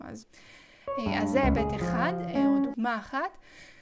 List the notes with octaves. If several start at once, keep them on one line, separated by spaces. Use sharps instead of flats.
C#5
G2
C#2
G#4
F3
C#4